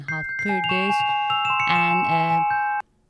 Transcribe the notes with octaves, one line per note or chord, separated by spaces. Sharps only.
G6 C7
G6
C7
G#5
F7
C#6 E7
G#5
F7
G#5
E6 F7
E7
C6
C#7
G#5
E7
G#5
G#5
G#5
G6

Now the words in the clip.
half Kurdisch. En eh,